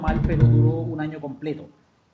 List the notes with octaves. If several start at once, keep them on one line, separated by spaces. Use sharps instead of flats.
A#3
D3
D#3
D3
A#2